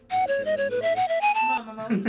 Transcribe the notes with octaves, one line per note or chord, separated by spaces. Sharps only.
F#5
C#5
D#5
C#5
B4
E5
F#5
E5
G#5
A5